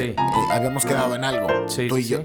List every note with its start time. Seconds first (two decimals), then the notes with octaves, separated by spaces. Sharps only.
0.17 C#2 C3 F3 G#5 A#5
0.33 A5 B5
0.50 D#5 F5
0.83 B2 F#3 A#3 D4
1.32 D5 E5
1.48 A2 F3 A3 D4 A#4 C5